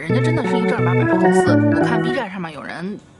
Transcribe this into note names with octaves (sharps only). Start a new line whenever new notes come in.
B2 A4
F#3 A4
B2 A4
E4
F#3
F#4
A2 D4
E4
E3 F#4